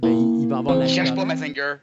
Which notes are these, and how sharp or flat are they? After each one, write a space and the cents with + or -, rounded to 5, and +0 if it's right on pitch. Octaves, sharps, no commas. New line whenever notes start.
A#3 +0 E4 +0
E3 -15 C4 +0